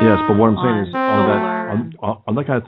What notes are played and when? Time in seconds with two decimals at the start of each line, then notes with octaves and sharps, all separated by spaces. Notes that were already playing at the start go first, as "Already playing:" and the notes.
Already playing: D#4
0.94 C4
1.27 A3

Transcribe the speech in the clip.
Yes, but what I'm saying is on that on, and- on, on that kind of